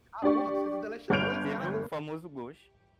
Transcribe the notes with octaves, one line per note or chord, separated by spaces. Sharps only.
D4 G4 D5 C#6
G1 C#5 F6 G6 D7 F7